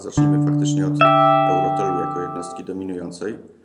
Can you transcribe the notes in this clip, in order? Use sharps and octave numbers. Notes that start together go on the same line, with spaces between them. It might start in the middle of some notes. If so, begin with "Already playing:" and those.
D3
G4 E5